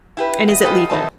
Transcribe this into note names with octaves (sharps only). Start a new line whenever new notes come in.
E4 G4 B4
E2 D#5
F#2 F3 G4 A4 B4 D#5
E2 D#3 C4 D#4 E5 A5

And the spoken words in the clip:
And is it legal?